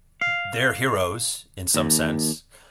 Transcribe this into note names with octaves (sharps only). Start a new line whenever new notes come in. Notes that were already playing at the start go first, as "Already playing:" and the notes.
F5
D#2